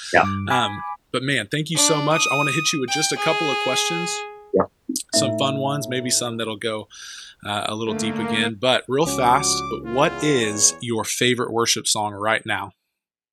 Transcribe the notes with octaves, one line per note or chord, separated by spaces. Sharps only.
G2 D6
G#5 B5 D6
D4
D#6
G5
G#4
A2 D#4 E5
D3 A3 A#3
C#2 F3 G3 C#4 F#4 D6
E2 F4
C#5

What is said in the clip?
Yeah. Um, but man, thank you so much. I want to hit you with just a couple of questions. Yeah. Some fun ones, maybe some that'll go uh, a little deep again. But real fast, but what is your favorite worship song right now?